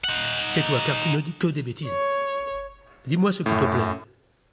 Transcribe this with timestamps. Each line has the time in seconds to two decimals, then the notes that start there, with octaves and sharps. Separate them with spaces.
0.04 D#4 F#5
1.86 C#5
3.46 F#2 A2